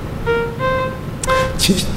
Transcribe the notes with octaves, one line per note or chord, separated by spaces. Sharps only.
A#4
C5
C5